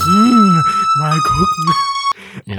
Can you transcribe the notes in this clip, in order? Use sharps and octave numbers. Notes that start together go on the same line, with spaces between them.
E6
D#6
C#6
C#6